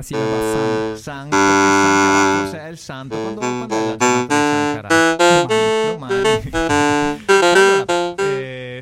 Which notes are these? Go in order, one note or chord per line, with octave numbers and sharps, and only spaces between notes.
A2
G2
A2
B2
A2
B2
D3
E3
F3
A3
G3
A3
E3
D3
G3
F3
G3
F3
G3